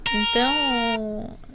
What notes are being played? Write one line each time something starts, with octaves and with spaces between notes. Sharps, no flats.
A#4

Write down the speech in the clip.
Então,